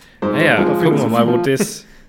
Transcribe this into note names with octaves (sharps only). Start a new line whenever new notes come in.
G#2 C5
F3 G#3
A2
F3